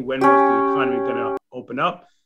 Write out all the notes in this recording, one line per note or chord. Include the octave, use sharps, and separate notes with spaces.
C#4 G4